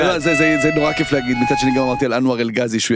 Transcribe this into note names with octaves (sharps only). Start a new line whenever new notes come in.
E5
F#5
G#5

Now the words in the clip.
אה, זה- זה זה נורא כיף להגיד מצד שני גם אמרתי על אנואר אלגזי שהוא